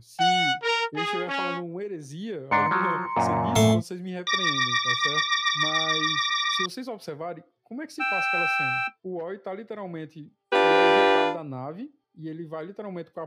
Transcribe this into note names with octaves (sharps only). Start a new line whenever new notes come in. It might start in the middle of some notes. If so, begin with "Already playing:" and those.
F#5
A#4
G#4
C#4
G#2 D4 A#5 C6 C#7
F3 F#3
F#2 A#2
A2 A3 C6
D6 A#6
G5 E6
D4 F4 G4 B4